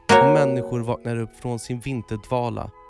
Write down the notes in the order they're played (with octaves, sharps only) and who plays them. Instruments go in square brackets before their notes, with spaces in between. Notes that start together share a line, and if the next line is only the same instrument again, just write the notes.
[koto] A#3 F#4 A#4 C#5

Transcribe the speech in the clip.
och människor vaknar upp från sin vinterdvala